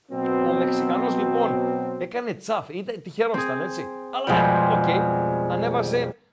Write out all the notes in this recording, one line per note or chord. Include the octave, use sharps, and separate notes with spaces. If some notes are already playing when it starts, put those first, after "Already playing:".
B2 F#3 C4
C4 G#4
F2 B2 G3 G#3 G5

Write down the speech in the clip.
Ο Μεξικανός λοιπόν έκανε τσαφ, ήταν, τυχερός ήταν έτσι, αλλά ε, οκ, ανέβασε